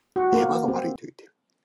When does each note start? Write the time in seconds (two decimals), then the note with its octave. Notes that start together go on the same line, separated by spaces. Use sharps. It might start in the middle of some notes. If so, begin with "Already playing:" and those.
0.16 F#4
0.33 A#3
0.68 C4